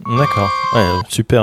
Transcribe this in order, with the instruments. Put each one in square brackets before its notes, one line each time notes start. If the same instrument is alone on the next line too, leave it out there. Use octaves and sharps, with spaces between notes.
[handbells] C#6
[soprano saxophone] C5 [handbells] D6
[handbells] C#6
C6
B5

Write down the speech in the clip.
D'accord, ouais, super.